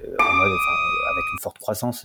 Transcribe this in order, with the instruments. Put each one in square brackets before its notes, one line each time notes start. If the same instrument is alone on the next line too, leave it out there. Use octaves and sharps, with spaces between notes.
[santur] D6 [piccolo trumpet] D#6